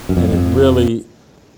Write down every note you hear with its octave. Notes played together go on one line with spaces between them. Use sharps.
F#2
F2
F2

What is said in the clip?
And it really,